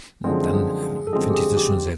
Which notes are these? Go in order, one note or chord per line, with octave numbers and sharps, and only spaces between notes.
F#2 D3 F3 G#3 C4 G#4
G#4
G#4
A4
F#2 D3 F3 G#3 C4 G#4
G4
G#4
G4